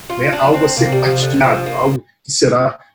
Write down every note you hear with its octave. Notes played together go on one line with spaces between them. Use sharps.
F4
D4
C4
C3 A#3
G3
F3
D3
F3
A#3